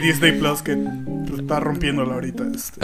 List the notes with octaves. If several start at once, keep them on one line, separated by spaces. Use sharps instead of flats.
C#3 A#5
G#3 C#4
D#3 G#5
G#3 C#4
C3 G5
D#3 G3 C#4
C#3
G3 A#3 C#4
F3
A#3 D#4
F3 G5
A#3 C#4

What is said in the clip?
Disney Plus que está rompiéndola ahorita. Este,